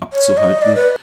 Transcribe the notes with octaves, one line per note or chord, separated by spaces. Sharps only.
C#5
D#5
D5
B4